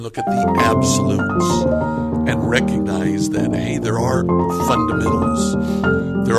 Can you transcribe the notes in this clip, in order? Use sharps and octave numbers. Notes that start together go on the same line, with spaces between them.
G5
G3 F5
F5
F2
A#5
G1 C6
C3
G1
G1
G1 F6
D#6
F3 C6
D#2 A#5
C5
D#2
D#5
D#2 A#5
D#2
D#2
D#2
D#2
G3
D#3
G3
D#3
D#3
A#1
A#1
F3
A#2
F1
F3
F2 C6
A#5
F2
D#6
D#2 A#5
D#6
D#3 C6
F1 F6
D#2 C6
D#2 D#6
G3
D#2
G3
F1 F6
F1
G3